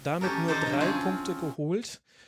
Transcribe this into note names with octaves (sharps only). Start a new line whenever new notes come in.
C#4 G4 A4 A#4
G4 A4 A#4 C5 D5 D#5
B2 D3 F3 F#3
C4 C#4 F4 G#4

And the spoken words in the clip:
Damit nur drei Punkte geholt